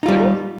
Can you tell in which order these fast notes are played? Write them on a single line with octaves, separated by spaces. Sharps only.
D#4 F4 G3